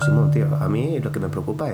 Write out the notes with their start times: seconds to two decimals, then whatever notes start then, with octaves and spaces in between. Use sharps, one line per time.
0.02 D3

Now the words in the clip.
Simón, tío. A mí lo que me preocupa